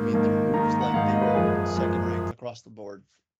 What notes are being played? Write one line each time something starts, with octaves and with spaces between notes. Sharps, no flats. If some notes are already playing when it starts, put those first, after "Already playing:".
Already playing: G#2 D#3 A#3
G#2 D#3 A#3
G#2 D#3 A#3 A#5
A#5
F#5
G#2 D#3 A#3 F5
D#5
B4
F#2 F3 G#3 G#4
F#2 F3 G#3